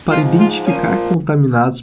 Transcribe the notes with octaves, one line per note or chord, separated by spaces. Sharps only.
G#2 F3 F4
F4
A#2 F3 C#4